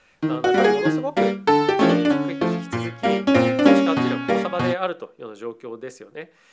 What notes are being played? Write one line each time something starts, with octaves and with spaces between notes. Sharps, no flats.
D#3
F#4
G3 A#3
G#4
D#3
G3 A#3
D3 A4
G4
F3 A3 C#4
D4
D4
D3 C#4
F3 A3
A#2
G3 A#3
C#4
A#2 C4
D4
G3 A#3 C#4
B2
G3 A#3
B2